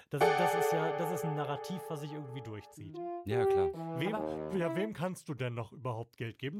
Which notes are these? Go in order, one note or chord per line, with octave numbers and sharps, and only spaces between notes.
G#4 A4 D5 F#5 G5
F4
G4
E3
D#2
E4